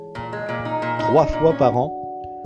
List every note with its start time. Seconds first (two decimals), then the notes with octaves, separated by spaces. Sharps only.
0.15 A#2
0.33 G#3
0.49 A#2
0.65 D#4
0.82 A#2
0.99 D#4
1.16 D#4
1.33 A#2
1.50 C#4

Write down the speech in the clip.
Trois fois par an,